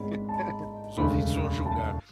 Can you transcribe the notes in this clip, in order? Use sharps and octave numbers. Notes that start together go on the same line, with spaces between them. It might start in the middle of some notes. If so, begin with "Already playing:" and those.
Already playing: G#1 G#2 G#3 B3 D4 B5
A5
E1 D2 C#3 B5
A5